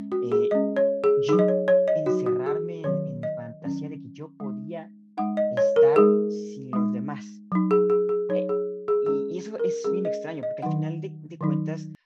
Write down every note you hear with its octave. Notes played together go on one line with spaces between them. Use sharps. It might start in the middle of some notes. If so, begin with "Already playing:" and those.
Already playing: G#3 C#4
F#4
G#4
G#3 C#4 D#5
C#5
G#4
F#3 D#4 G#4
D#5
C#5
C#5
D#5
F#3 D#4 F#4
F#4
G#4
D#3 F#3 C#4 C#5
D#5
D#3 F#3 C#4
G#3 D#4
G#3 D#4 F#5
D#5
C#5
A#4
G#3 D#4 G#4
G#3 D#4
F#3 D#4
G#4
G#4
G#4
F#3 D#4 C#5
G#4
G#4
G#3 C#4 G#4
A#4
G#3 C#4 G#4
D#5
D#5
D#3 F#3 D#4 F#5
D#3 F#3 D#4